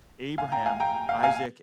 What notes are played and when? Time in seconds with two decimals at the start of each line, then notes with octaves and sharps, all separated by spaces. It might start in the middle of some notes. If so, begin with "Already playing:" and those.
0.38 F5 G#5
0.52 G5 A#5
0.66 F5 G#5
0.80 G5 A#5
1.09 F5
1.23 F5 G#5